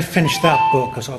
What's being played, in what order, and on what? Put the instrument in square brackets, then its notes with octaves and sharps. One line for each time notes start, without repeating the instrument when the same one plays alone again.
[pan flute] B5
G5
C6
A5